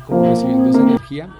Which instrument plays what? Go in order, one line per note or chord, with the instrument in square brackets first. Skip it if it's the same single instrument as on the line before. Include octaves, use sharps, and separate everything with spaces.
[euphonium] F3 [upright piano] A#3
[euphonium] C4
[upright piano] A#3